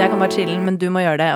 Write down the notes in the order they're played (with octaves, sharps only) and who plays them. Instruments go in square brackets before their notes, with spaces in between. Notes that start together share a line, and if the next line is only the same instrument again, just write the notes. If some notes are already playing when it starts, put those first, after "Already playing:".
Already playing: [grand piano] F#3 A3 E4 G4